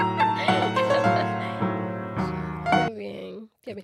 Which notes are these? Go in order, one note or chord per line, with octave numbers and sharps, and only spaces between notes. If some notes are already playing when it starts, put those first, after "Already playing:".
Already playing: A2 F#3 A#5
A5
A2 F#3 F#5
F#5
C5
C#5
A2 F#3 F5
A2 F#3
D#2 D#3 F#3
F5
D#3 F#3 F#5